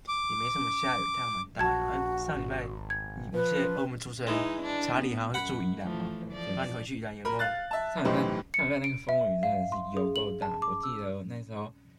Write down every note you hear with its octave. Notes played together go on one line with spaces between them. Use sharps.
D6
A#1 F#4 A5 G#6
G#1
G#6
F3 B4
E3 G#3 D#4
D4
B3
F#2 F#5 B5
E3 F3 A3
F3 D5
A#4 B5
F5 F#6 A6
E5 A5
B1 A2 E3 G4 C5
C#7
D7
E5
F5
C6
G#4
F#7
A5
D6
E6